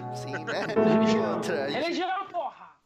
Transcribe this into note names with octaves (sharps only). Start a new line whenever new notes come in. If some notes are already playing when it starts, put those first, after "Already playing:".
Already playing: B2 G#3 C#4 F#4
A2 E3 G#3 A3 B3 F#4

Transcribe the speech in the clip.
sim, né? E Religião. outra, a gente- Religião, porra!